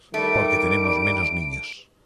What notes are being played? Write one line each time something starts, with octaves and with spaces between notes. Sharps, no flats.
D#3 G3 A3 D7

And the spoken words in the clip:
porque tenemos menos niños.